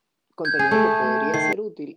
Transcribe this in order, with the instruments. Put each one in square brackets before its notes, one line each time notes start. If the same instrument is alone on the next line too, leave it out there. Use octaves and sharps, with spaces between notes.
[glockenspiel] G6 G#6
[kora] G#4
A3
[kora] D#3 [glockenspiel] C7